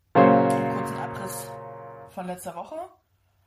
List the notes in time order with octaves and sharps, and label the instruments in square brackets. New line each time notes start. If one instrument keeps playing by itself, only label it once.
[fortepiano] A#2 C#3 F#3 A#3 C5 C#5